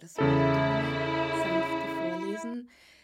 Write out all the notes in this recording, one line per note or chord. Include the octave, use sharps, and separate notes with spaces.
E2 C#3 E4 A4